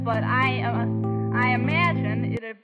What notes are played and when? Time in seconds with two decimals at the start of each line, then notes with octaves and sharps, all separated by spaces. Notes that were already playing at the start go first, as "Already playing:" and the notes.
Already playing: A2 E3 C4
0.13 A2
0.43 G4
0.74 A2
1.04 G4
1.34 A2
1.64 E3
1.96 C4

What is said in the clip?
but I, uh, I imagine it'd